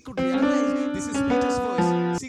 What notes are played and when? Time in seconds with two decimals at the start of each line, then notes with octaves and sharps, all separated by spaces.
0.17 C4
0.34 C#4
0.42 D4
1.14 C#4
1.30 B3
1.78 F3